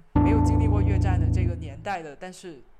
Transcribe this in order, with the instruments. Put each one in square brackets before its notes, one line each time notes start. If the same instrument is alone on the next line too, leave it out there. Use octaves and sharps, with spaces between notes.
[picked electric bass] A1 E2 D4